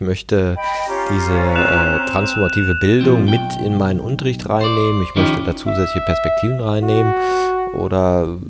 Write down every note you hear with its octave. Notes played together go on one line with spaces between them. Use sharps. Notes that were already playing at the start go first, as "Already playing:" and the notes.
D#5 G5 B5
C#4 F4 G4 A#5
C4 F#6 E7 F7
A#2 F3 C4
B1 G5
C5 D5
D#3 F3 C#4 D#4 E4 G4
E5
F#4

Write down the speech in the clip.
möchte diese äh, transformative Bildung mit in meinen Unterricht reinnehmen, ich möchte da zusätzliche Perspektiven reinnehmen? Oder